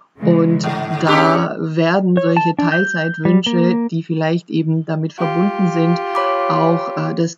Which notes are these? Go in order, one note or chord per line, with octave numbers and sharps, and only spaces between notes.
C#3 E3 G#3
G#2 D3
C#4 D4 G4 C#5
C#5
A5
D4
G6
G3
A#3
F4 G4
C#5 B5 D6